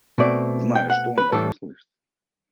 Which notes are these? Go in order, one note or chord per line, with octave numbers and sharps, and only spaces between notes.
B2 A3 C4 D5
G5
F#5
B4
A2 E3 G3 D4 A4